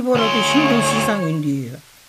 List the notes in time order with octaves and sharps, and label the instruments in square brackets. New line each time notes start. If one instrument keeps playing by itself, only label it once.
[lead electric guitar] D2 C6 [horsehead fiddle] C#5